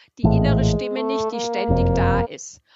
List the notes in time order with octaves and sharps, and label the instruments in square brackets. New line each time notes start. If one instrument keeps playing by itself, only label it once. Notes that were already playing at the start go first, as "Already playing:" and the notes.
[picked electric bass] A#1 A2 E3 A3 [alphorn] G#3
[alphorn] G#3
A3
A#3
[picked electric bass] F#1 F2 C3